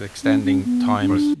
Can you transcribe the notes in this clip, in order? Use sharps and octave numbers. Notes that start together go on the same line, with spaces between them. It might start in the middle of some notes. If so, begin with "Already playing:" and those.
C#4
C#4
B3
C#4
D4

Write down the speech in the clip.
extending times,